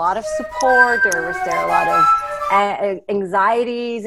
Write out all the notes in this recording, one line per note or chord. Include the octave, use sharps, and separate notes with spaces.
D#5
B5
G6
F#4
F#5
C6
G#5
E6
D5
D6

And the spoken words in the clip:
lot of support or was there a lot of anxieties